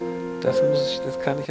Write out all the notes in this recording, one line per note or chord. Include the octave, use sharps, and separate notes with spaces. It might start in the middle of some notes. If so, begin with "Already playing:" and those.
Already playing: F3 C4 F4 A#4
C5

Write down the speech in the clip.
Das muss ich, das kann ich